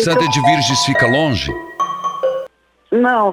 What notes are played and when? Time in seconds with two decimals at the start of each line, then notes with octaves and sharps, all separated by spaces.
0.13 B5
0.27 A5
0.44 F5
0.70 B5
0.95 E5
1.49 F4
1.80 C#6
2.04 C#6
2.23 C5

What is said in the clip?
isso Santa eu- de Virges fica longe? Não,